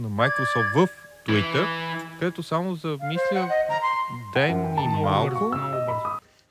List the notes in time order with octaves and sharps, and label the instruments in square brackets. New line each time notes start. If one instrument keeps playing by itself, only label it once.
[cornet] D5 [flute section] G#6
[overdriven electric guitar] E3
[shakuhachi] F5
C5
F#5
D#5
A#5
C6
[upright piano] F#5
F#2
G5
A5
F5
F#4
C#6
E6
D#5
B5
D#6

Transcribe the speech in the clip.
на Microsoft в Twitter, където само за, мисля, ден и много малко, бързо, много бързо.